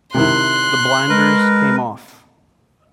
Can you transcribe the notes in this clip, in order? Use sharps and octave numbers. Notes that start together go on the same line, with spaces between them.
C3 D#3 E4 C6 F#6
G#3 A#4 B4